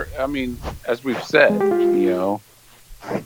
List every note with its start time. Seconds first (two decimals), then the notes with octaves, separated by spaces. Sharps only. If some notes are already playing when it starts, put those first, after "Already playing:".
1.50 G#3
1.61 G4
1.71 F4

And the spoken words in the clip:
I mean, as we've said, you know,